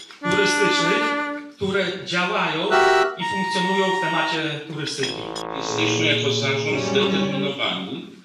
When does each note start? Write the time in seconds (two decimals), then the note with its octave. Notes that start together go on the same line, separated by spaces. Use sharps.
0.24 D4
2.71 F#4 G4 A#4 E5 E6 F#6
3.21 A#5
5.01 A1
5.69 A#2 G#4
6.71 F#2 G3 C#4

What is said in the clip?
turystycznych, które działają i funkcjonują w temacie turystyki. Jesteśmy jako zarząd zdeterminowani,